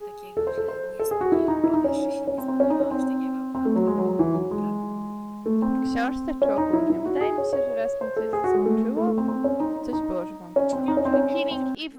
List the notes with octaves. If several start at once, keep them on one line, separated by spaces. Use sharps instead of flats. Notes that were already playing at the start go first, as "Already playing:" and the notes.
Already playing: G#4
A4
C5
A4
C5
A4
G#4
F#4
E4
D#4
E4
D#4
C#4
C#4
C4
C4
C#4
D#4
C#4
C4
C4
A3
F#3
G#3
F#3
F#3
E3
F#3
G#3
A3
C4
C#4
D#4
E4
E4
F#4
G#4
C#5
C#5
C5
A4
G#4
F#4
G#3
A3
A3
A3
C4
C4
C#4
D#4
D#4
C#4
C4
D#4
C#4
C4
C#4
C4